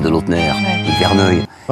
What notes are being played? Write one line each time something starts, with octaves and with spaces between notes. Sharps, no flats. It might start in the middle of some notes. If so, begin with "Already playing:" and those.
Already playing: G2
G#2 G5
G#5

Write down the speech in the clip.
de Lautner Ouais. ou de Verneuil.